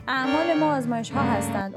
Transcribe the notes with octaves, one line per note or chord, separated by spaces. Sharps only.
D4 A#4 C#5 G5
D#3
G2 C#3 A3 A#3 D4